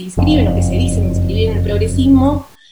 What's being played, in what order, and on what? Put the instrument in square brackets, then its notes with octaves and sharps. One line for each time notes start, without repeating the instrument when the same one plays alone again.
[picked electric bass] F#1 F2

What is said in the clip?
inscriben o que se dicen inscribir en el progresismo,